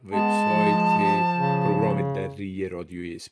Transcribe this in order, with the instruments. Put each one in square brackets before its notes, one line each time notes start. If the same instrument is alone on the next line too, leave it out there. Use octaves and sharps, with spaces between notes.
[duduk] G#3 [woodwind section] B3 [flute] A5
[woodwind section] F3
[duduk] C#3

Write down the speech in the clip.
وبسایت پروگرام دری رادیوی